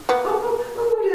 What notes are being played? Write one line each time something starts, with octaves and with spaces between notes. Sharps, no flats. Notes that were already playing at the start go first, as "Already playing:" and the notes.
A#3 B3